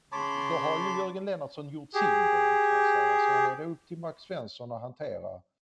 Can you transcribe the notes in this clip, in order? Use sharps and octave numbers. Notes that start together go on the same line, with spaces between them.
C#3 C#5 A5 B5 C6 D6
G4 G#4